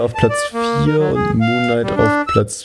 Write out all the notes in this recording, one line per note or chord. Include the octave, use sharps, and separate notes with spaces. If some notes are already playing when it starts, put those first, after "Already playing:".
A5
D5
A#3
A#4
F#3
G#4
F5
G3
D4
E6